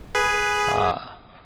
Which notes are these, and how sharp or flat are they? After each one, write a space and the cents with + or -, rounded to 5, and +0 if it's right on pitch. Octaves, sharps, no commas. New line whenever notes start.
G#4 +0 B4 +0